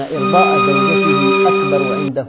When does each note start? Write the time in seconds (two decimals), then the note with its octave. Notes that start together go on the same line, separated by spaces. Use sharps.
0.17 G3 D#6